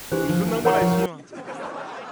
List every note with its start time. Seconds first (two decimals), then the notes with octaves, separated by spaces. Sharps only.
0.12 E3 D4 G4 C5
0.30 F3
0.47 E3
0.64 E3 A#4 C#5 F#5 A#5 C#6
0.82 F3